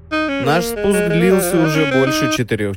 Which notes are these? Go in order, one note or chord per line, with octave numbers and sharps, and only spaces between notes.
D#4
C#4
A#3
G#3
G#3
G#3
A#3
G3
F3
G3
F3
D#4
C#4
C4
D#4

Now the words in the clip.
Наш спуск длился уже больше четырех